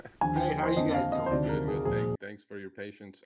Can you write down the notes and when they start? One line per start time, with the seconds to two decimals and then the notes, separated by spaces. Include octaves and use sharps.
0.21 D#2 D3 F3 G#5
0.36 G5
0.63 C5
0.76 F2 D3 F3 A#3 D#5
0.94 F5
1.12 D#5
1.26 C5
1.31 D2 C3 D#3 D5
1.49 A#4
1.68 G#4
1.85 A#2 F3 A#3 G#4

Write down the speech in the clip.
Great. How are you guys doing? Good, good. Thank, thanks for your patience.